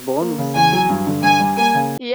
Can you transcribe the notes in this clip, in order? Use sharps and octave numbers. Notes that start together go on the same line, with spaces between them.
A#3
C#3
E2 G#5
F#3
G2
D3
G2 G#5
G3
A#3 G#5
C#3